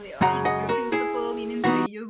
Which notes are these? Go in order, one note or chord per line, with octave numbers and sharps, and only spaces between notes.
F#2 C#3 G#3 F#5 A#5
D#5 F#5
F#4 A#4
E4 G#4
E3 B3 D#4 F#4